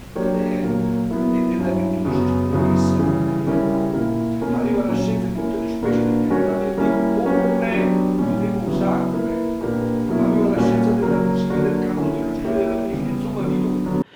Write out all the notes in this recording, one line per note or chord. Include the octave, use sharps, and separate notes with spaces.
F#3 A#3 D4 G4 C#5
A#2 F#3 A#3
F#3 B3 E4 A#4
G2 F#3 C#4 E4
F#2 C#3 F#3 B3
F#2 C#3 F#3 B3 E4
C#3 E3 G3
C#3 G3 C#4 E4 A#4
A#2 A#3 E4 A#4
B2 A#3 C#4
A#2 F#3 C#4
A#3 C#4 E4
A#2 A#3 D4 F#4 B4
G3 C#4 F#4 A#4 C#5
G3 A#3 C#4 E4
F#3 A#3 C#4 G4 B4
F#3 B3 D4 G4
A#2 G3 C#4
C#3 F#3 B3 E4 B4
A#3 E4 B4
A#2 A#3 D4 G4 B4
B2 F#3 A#3 E4
A#2 G3 A#3 C#4 F#4
C#3 F#3 A#3
D3 F#3 A#3 D4 F#4
D3 A#3 C#4 E4
A#3 E4 G4 C#5 E5
C#3 G3 B3
D3 F#3 B3
D3 F#3 B3